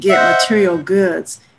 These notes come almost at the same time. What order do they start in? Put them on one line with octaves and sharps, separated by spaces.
E5 F#5 C5 D#5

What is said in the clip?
get material goods,